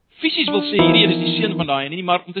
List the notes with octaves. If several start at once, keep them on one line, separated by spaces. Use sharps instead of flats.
D4
E3 F3 B3 D#4 E4 A#4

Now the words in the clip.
fisies wil sê hierdie een is die seun van daai een nie, maar om te